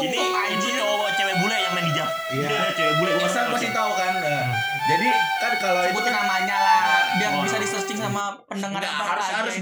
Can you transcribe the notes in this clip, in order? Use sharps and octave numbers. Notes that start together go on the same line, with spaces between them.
F#4
C#5
G5
F#5
E5
E5
E5
D5
E5
F#5
G5
A5
G5
F#5
A5
G5
F#5
G4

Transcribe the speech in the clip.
Ini YouTube itu cowok cewek bule yang main di Jav. Iya. cewek bule. Gua nggak pasti tahu. tahu kan. Nah, Hmm. Jadi kan kalau itu Sebutin kan namanya lah. Ya, Biar gua bisa di searching sama pendengar yang harus baru harus aja.